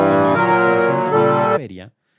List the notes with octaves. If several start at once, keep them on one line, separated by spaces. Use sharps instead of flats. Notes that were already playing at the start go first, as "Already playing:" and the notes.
Already playing: G2 E3 G3
A#2 F#3 A#4
A#2 G3 A4